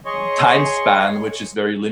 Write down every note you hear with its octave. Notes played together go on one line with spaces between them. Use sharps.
G#4 C#5 D#5 C6 C#6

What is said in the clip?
time span, which is very